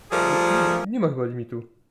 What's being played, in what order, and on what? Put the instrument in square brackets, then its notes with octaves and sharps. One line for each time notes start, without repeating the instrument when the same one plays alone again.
[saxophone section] F3 G3 A3 G#4 A#4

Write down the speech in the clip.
nie, nie ma chyba limitu.